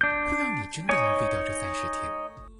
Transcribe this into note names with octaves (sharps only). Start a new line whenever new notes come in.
D4 G6
D#4 C#5 G#5